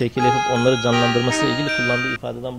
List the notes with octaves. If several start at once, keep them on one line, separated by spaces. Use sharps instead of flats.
G#4 F6 G#6 D#7
F6 G#6 D#7
G4 D#6 A#6 F7
D#4 D#6 A#6 F7
G6 D7